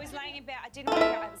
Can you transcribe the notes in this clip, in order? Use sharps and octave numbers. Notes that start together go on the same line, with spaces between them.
E4 F4 A4 E5